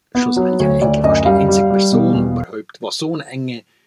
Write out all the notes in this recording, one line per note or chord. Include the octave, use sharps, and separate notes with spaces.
B3
F#3
D2 C#5
D2 D5
F#2 D#5
G3 F5
G3
G3
B2
E2